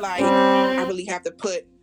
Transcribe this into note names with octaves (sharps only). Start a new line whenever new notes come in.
G3 C4 C#4